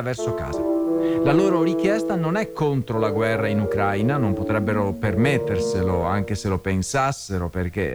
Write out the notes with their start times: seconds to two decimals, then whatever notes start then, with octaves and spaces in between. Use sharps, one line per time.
0.18 A3 F4
0.53 G3 E4
0.87 E3 F4
1.22 G4
1.57 A4
2.95 D3 A#4
3.07 A4
3.19 A#4
3.30 C#3
3.64 A#2 G4
3.99 A2 E4
4.35 D4
4.58 A#3
4.80 A#3
5.03 A#2 A3
5.11 A2
5.19 A#2 E3
5.39 D3
5.56 A3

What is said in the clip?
verso casa. La loro richiesta non è contro la guerra in Ucraina, non potrebbero permetterselo anche se lo pensassero perché